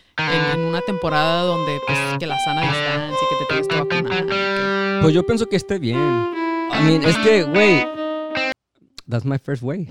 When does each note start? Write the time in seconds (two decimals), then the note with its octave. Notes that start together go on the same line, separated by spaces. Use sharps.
0.19 D#3
0.27 D3 B4
1.08 C5
1.48 C5
1.89 C#3
2.29 G5
2.63 C#3
2.70 D3 D5
3.11 C5
3.51 D#3 G4
3.71 E3
3.92 F3
4.12 F#3
4.32 G3
5.93 F4
6.34 E4
6.75 A3 C#4
7.06 G#3
7.15 A3 D4
7.55 B3 D#4
7.95 D#4
8.37 C4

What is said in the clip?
en, en una temporada donde pues que la sana distancia y que te tienes que vacunar y que Pues yo pienso que esté bien. I mean, es que, güey, that's my first way.